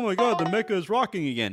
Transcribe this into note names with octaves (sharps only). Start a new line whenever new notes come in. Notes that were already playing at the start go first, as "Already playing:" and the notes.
F4
A3
F4
F#3
F#4